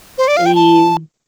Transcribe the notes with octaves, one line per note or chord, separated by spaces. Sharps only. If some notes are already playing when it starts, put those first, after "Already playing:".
C5
D5
F5
G5
A5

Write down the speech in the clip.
E